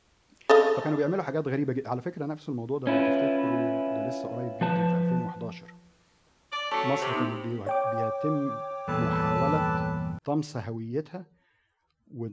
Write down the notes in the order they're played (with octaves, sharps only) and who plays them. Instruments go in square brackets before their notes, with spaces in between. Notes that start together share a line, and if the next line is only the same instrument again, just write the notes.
[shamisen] A4 D#5 F5
[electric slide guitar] C#4 E4 F4 B4
F3 B4 A5
[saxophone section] D5
[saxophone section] F#3 A3 C#4 [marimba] A5
[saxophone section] C3
[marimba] B3 D#4
[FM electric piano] C#5 G5 D6
[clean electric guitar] E2 G2 A#2 [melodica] A4 B4 A5